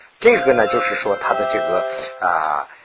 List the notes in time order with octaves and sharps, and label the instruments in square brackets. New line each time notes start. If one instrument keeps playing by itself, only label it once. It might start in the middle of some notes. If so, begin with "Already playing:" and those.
[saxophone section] C5 F5
[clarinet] E6
C5
[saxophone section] G4 E5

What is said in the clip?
这个呢，就是说他的这个啊